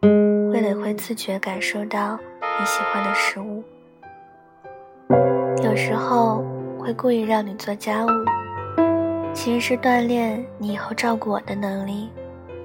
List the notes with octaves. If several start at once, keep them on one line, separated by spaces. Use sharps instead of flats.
G#3
A4 A#4 D#5 F5
C3 B4 C#5 F5
E6
A#5
E4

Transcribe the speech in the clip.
味蕾会自觉感受到你喜欢的食物。有时候会故意让你做家务，其实是锻炼你以后照顾我的能力。